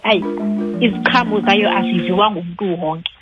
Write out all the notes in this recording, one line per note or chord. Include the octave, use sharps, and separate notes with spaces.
G#3
D4 F4 A#4
G#3
D4 F4 A#4
F3
A#3 D4
F3
A#3 D4
A#3
F4 C5
A#3
F4 C5